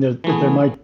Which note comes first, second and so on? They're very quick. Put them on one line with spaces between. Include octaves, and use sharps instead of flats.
E3 A3 G#4 B3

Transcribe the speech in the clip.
that, that there might